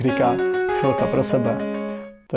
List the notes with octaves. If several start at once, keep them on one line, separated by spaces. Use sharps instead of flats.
C#4
F#3
F#4
F#4
G#4
C#5
G#3
G#3
G#3
C#4
G#3
C#5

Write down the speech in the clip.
říká, chvilka pro sebe. To